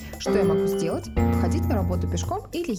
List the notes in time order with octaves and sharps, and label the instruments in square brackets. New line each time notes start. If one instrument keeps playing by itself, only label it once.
[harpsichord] C2 G3
[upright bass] F2 [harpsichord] A#2